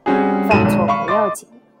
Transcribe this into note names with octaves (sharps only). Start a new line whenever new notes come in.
G3 C4 C#4 F#4 G#4
B1 G#2 A4 D#7 E7
G#1
F5 B5 C#6
D#5 C6 D6 A6